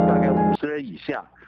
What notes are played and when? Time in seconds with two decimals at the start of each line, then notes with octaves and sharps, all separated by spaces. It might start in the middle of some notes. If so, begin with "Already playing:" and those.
Already playing: F2 D#3 G#3 D5 F5
0.37 G#5